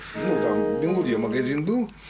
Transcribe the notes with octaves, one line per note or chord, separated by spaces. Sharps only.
D#3 A#3 D#4 G#4
G#3